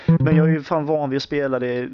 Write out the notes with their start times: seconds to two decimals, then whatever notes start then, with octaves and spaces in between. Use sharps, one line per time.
0.08 E3
0.20 C3
0.31 E3